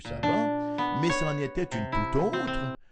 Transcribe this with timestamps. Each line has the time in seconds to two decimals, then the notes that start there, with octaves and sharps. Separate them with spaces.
0.05 A#2
0.23 D4
0.78 B3
1.09 C#5
1.72 C3
1.92 E4
2.33 C4
2.47 C4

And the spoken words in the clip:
sabbat, mais c'en était une toute autre